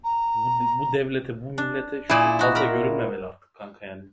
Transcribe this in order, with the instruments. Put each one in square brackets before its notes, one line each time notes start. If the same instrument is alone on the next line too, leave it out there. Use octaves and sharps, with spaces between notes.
[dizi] A#5
[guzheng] D4
[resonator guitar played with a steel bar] A#2 E4 [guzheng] G#4 D5 G#5
[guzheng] D#4 F#4
A#4 A#5 B5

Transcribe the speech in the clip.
bu, bu devlete, bu millete şu fazla görülmemeli artık kanka yani.